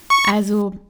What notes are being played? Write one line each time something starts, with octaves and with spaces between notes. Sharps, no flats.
C#6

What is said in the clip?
Also